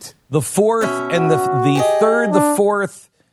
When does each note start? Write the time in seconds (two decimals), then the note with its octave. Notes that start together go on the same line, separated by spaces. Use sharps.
0.81 B2 C#4 E5
1.16 F#4
1.75 G4 G#4 D#5
2.30 D4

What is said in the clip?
Correct. The fourth and the the third, the fourth,